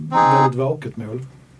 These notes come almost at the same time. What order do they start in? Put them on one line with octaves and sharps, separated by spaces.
C4 D#4 G#4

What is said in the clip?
väldigt vaket mål.